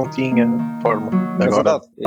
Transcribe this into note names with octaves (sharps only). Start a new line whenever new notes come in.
D#3
A#3
D#3
D#3
F#3
F#3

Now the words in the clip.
não tinha forma. É Agora, verdade.